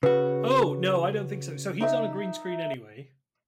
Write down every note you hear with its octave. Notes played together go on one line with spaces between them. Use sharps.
C#3 F#4 B4
D#4 E5 E6